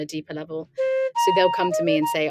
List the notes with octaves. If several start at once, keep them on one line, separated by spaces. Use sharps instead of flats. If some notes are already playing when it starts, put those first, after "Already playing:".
C5
A#5
D#5
D5
A#5